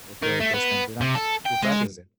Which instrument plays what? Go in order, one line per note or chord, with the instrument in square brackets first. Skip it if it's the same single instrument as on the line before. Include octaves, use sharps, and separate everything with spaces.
[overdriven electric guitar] D#3
A3
B3
C3
A4
G5
G#3